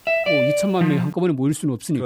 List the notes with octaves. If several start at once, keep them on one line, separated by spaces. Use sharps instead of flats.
E5
D5
F3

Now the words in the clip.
뭐 2천만 명이 한꺼번에 모일 수는 없으니까.